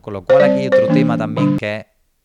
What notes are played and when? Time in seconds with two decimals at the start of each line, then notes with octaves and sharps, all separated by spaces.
0.30 C5
0.40 G3 C4 D5
0.72 C5
0.88 E3 A#3 D4
1.37 D3 G3 D4